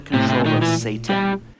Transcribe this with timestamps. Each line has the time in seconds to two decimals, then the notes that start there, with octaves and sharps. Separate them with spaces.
0.13 A2 C3 C4
0.29 C3 C4
0.45 A#2 D#3 D#4
0.61 E3 E4
1.09 G3 G4